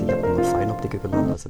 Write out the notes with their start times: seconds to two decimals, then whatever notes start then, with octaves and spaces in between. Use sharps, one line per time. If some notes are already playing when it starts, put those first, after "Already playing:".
Already playing: C3 F3 A3 D4
0.09 C5
0.23 A#4
0.38 F4
1.12 D3 A3 C4 D#4